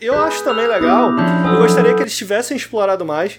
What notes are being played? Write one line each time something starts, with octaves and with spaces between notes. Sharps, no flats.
G#4 B4 F#6 G6 B6
E6 F#6 F7
B3 E4 G4 D6 D#6 A#6
F3 C#4 D4 A5 B5 G6
F#3 A4 C5 G#5 D#6 E6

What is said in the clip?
Eu acho também legal. Eu gostaria que eles tivessem explorado mais.